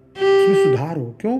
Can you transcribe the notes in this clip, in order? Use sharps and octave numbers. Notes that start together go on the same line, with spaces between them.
G4